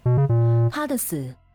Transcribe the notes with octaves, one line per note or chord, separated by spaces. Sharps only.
B2
C#3
A#2